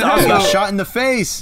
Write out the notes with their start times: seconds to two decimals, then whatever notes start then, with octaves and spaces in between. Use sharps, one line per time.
0.17 F4
0.26 G#5
0.35 G5
0.44 D5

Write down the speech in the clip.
the also He got shot in the face.